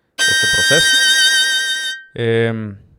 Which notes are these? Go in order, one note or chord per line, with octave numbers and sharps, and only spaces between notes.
G6 A#6